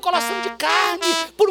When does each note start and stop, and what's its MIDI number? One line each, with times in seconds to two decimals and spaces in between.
0.14 0.53 58
0.68 0.91 68
1.02 1.22 64